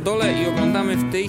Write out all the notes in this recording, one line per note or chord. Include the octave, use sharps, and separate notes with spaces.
B2 E4
G#3
B2